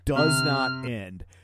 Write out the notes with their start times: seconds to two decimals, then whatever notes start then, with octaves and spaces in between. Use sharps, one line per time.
0.16 C3 F6